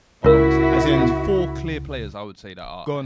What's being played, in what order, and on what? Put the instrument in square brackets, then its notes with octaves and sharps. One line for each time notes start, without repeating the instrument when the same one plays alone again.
[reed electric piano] C#2 C#3 [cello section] E4 F#4 [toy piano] A#4 C#5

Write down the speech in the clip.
But I would say As there's, in- there's four clear players. I would say that are Go on.